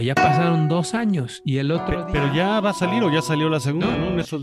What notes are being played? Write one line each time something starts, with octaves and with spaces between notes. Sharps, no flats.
F#4
F#3 D4 E4
F#3 C#4 E4 F4 B5
B2 A3 F4 F#5
A#1 D#2 E3 G3 A3